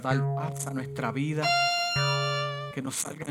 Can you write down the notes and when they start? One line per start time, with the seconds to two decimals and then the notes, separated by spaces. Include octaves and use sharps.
0.11 C#3
1.42 F5 F6
1.96 C#3 D5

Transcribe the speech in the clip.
dar paz a nuestra vida. Que no salga